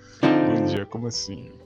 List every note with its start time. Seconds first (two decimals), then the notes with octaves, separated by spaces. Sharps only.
0.23 D3 F3 C4 D#4